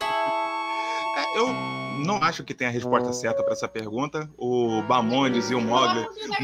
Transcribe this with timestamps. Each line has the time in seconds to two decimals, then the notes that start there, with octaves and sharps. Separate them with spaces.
0.01 E4 G#4 A5 C#6
1.47 C2
2.81 B2
3.25 C#5
4.65 E3 A#4
5.19 F#3 G3 D4 G4 A#4 B4
5.66 C#4 D#4 F#4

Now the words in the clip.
É, eu não acho que tenha a resposta certa para essa pergunta. O Bamondes e o Mogli.